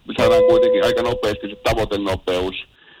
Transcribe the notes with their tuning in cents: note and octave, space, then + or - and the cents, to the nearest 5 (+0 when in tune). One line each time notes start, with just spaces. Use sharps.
B4 +35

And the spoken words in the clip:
saadaan kuitenkin aika nopeasti se tavoitenopeus.